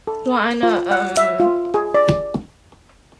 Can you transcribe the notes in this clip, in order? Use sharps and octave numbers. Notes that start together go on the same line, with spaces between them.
A4
F4
F#5
E5
F4
G#4
D5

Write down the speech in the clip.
So eine, ähm,